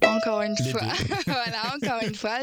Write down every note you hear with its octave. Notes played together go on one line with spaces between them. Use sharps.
E5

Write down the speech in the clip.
Encore une fois. voilà, encore une fois.